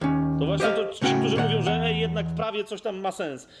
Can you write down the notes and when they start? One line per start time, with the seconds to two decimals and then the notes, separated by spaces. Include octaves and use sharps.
0.01 D#2 C#4
0.60 G4 C5 D#5 F5
1.01 A2 C#3 C#4 F#4 F#5 G5
1.36 A#2 D#3 C#5 F#5
1.66 E2 F#5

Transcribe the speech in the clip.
To właśnie to ci, którzy mówią, że ej, jednak w prawie coś tam ma sens.